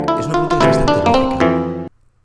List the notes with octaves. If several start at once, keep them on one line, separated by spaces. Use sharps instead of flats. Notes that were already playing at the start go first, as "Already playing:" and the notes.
Already playing: D2 D3 F3
E4
F4
F4
D2 C3 E3 E4
D4
A#3
C4
F2 E3